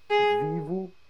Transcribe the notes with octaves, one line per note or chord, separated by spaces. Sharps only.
G#4